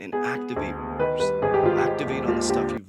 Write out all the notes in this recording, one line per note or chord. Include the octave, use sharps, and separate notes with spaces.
B3 G#4
B3
D2
B3
D#3 B4
G3 B4
G#1 G#4
G4
G#1 F4
G4
G#3
D#2
D#2 F4
D3 G4